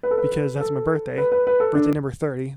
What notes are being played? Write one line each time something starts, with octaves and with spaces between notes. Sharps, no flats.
B4
A4
B4
A4
B4
B4
B4
A4
D4